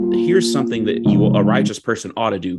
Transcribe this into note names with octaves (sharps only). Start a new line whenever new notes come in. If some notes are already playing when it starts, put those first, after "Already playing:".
Already playing: G3 A#3 F4
C3 F3 G#3 D#4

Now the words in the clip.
here's something that you a righteous person ought to do.